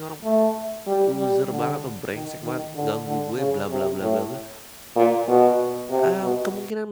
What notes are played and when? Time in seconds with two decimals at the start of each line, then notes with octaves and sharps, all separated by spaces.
0.23 A3
0.87 G3
1.19 G3
1.50 D3
2.13 D#3
2.44 D#3
2.76 D3
3.07 D3
3.38 C#3
3.70 C3
4.01 A2
4.96 A#2
5.28 B2
5.90 C3
6.22 B2